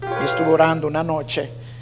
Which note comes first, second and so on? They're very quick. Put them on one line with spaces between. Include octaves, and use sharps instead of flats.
G4 F4 C#5 B4 F5